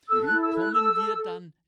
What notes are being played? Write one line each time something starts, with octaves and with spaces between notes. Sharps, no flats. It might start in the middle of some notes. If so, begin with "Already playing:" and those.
A4 E6
F#6
E4
E6
A4
F#6
A4 E6
A4
A4